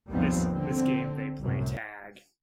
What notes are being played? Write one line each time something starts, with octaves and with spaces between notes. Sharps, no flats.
G#1 D#2 F3 G3 B3 C4
D3 C4
C2 F#2 A2 C3